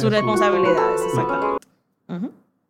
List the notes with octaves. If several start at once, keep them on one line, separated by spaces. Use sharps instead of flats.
C#6
F#4
F3
B4
A4
B5
B3
C#4
G#3